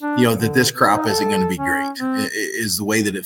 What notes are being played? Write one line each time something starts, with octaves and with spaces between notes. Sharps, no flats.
D4
D3
D#4
A4
C#4
C4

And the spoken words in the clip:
you know that this crop isn't going to be great is the way that it